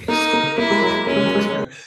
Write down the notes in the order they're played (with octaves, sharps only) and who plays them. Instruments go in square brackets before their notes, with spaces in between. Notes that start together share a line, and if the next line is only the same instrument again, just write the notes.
[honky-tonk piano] A#3 [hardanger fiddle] D#4
[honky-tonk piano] A#3
[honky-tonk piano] A#3 [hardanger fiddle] E4
[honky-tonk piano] G#3
F#3
[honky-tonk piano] A#3 [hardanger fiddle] C#4
[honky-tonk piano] G#3
F#3
G#3